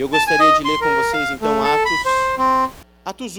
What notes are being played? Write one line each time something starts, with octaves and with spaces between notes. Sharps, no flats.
A5
G#5
D#5
C6
A#4
F5
A3
A4
B5
C5
C4